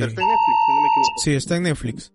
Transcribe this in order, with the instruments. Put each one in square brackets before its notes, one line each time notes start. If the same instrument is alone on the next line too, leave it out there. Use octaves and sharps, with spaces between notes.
[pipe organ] A5 A#5